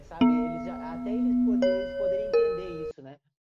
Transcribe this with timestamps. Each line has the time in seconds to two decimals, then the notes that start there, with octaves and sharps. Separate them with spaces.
0.21 B3
1.62 C#5
2.33 A#4